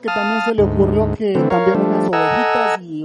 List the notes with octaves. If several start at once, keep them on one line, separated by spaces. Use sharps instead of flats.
F5 A5 D#6 F6
D2 G#2
D3 E3 A3 C4
A#4 C#5 F5
F3 G3 A3 D4
A4 D#5 F#5 G#5 A#5 E6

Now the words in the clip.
que también se le ocurrió que también unas ovejitas y